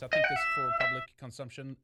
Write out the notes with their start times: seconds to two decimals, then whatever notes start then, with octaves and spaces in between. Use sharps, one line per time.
0.13 D#5
0.24 F#5
0.36 E5
0.81 E5